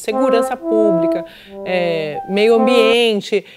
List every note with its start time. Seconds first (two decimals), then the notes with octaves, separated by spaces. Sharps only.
0.13 C4
0.61 E4
1.48 G3
2.15 G5
2.57 C4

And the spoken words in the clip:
segurança pública, é, meio ambiente.